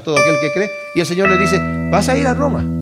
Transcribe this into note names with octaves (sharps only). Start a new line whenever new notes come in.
D5
E2 E5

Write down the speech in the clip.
todo aquel que cree. Y el Señor le dice, vas a ir a Roma.